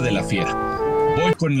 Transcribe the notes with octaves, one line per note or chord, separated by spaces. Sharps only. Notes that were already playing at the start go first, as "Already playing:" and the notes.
Already playing: A1 A2 E3
A1 A2 E3 G4
A1 G2 D3 A4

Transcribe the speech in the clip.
de la Fiera. Voy con